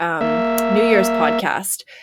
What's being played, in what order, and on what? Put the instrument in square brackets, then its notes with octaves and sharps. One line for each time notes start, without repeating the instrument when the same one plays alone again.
[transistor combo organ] A#3 E5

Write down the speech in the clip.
um, New Year's podcast,